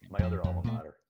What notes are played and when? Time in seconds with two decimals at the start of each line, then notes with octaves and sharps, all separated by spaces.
0.19 F2 F3
0.44 F2
0.64 A#2 A3